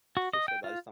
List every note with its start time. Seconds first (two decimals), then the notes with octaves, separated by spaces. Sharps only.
0.17 F#4
0.33 D#5
0.48 G5
0.64 F4